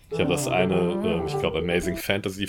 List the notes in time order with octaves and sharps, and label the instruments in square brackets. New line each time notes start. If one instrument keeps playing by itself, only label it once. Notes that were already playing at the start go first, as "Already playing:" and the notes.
[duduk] E3 [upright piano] A4
[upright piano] D4
C4
[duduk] D3
[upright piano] D4
[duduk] C3 [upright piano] E4
[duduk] C3 [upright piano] A4
[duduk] E3 [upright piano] G4
[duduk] F3
[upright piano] F4
[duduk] G3
[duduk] A3 [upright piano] A4
[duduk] F3 [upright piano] G4
[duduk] D3
[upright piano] G4
A#4
A4
G4
E4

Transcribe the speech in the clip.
Ich habe das eine, ähm, ich glaube Amazing Fantasy